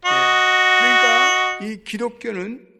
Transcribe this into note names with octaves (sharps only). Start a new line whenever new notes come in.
F#4 D#5